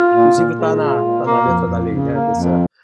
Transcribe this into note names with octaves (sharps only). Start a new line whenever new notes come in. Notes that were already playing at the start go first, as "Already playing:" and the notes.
Already playing: F4
A#2
A#2
G#3
F4
A#2
A#3
F2
F2
C#3
A#3
F2